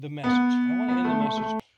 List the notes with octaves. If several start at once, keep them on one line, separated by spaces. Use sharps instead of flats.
B3
B3
A3
A3
A3